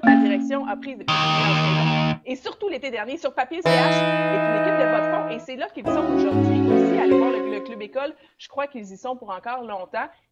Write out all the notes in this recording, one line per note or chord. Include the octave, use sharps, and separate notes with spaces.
A#3 C#4
D#2 D#3
E3 D#4
D#2 C#4 E4 F#4 D#5
G#2
F3 A3 B3
C5